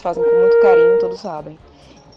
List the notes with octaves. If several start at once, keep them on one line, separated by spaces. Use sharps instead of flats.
A#4